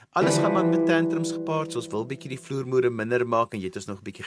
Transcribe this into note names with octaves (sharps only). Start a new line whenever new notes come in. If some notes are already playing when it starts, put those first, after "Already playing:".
E3 F3 G3 B4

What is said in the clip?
alles gaan maar met tantrums gepaard. So ons wil bietjie die vloermoere minder maak en jy het ons nog 'n bietjie